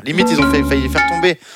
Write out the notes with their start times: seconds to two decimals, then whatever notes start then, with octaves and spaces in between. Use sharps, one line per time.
0.20 A#3 B4 A5
0.38 D2 C#4 C6 F6 D7
0.98 G#5 F6 A6 C#7